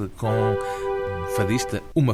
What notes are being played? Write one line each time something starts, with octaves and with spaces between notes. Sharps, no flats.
G4 B4